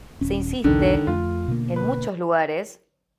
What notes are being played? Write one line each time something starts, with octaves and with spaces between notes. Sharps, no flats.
D#1 C#4
B1 E2 D3 D#3
F2 A3 F4
B2 D3 A#3
B4